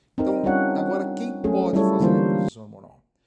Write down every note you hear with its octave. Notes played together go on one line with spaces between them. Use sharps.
C4 D#4 A#4
G3 C#4 D4 F4 C#5 F#5
F#3 A3 C#4 G#4
G3 C#4 E4 F4 A4 C#5
D3 E3 G3 A#3 F4 C5